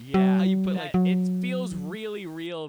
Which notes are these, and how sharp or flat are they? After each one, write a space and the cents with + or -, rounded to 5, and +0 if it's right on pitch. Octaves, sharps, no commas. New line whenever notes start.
F#3 +45
F#3 -20